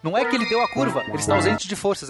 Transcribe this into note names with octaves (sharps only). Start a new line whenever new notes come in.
B3 A#4
D6 A#6 C7 D#7
C3 E4
A#5
G#2
G2 C#3 D#4 E5 F5 A5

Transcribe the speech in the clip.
Não é que ele deu a curva, ele está ausente de forças.